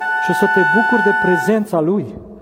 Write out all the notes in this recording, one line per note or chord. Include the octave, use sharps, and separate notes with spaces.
F#5 A5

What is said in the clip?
și o să te bucuri de prezența Lui.